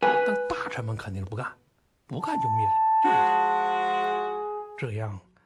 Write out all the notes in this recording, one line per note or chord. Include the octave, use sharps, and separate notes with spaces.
B4 G#5
A5
F3 G#3 F#4
G#4